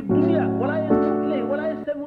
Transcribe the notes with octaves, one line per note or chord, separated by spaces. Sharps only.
A2 F#3 C#4 F#4
A3 D4 F#4 A4